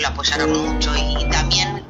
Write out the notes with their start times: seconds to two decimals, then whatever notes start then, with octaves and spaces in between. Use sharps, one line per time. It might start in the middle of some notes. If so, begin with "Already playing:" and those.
0.05 D2
0.35 D#2 B3 D#4 G#4 A#4
0.63 G#1 B3 D4 A#5 C#7
0.94 D5 F5 G5
1.20 A2 C#3 B3 D7
1.56 F4 G#5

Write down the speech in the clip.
lo apoyaron mucho y, también